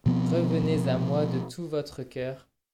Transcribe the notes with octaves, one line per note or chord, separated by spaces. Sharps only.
B2 F3 B3 C4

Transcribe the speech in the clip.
revenez à moi de tout votre cœur,